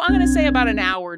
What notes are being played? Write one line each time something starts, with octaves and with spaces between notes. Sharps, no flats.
B1 C4 D4 G#6